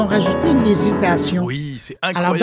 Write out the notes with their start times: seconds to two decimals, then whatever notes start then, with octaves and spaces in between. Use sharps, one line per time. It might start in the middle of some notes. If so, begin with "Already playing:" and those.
Already playing: E1
0.11 E2 C#3 G#3 B3
0.26 E1 C#5
0.43 E2 C#3 G#3 B3
0.59 F#2
0.75 D3 G#3 B3
0.92 F#2
1.08 D3 G#3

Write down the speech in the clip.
ont rajouté l'hésitation. Oui, c'est incroyable.